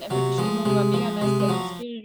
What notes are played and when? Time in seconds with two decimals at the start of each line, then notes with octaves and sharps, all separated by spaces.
0.10 C3 F#3
0.38 F3 G#3
0.65 C3 G#3
0.94 F3
1.21 C3 G#3
1.40 G#3
1.49 F3 F#3